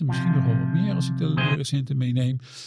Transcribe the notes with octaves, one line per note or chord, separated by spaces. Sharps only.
C3 F3
C3 D#3 G#4 C5